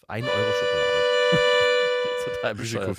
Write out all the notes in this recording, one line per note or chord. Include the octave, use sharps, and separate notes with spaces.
B4 D5